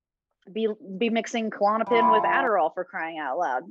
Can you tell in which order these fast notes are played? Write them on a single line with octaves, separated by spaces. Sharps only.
G3 F4 E4 A4